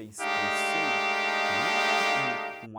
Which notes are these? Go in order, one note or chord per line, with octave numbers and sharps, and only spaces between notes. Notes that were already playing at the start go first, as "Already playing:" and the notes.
G#3 A3 D4 D#4 G4 F5